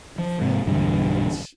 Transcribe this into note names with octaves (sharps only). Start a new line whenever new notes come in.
F3
G#2 C3
B1 E2 G2 D3